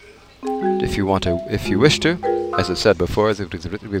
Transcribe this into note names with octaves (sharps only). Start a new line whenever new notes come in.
C4 G#4 G5
G3 F#4 G5 G#6
E5
F#2 G#3 F4
F4 G#4 A#4 B4 G5
F5 C6 D#6 E6 F#6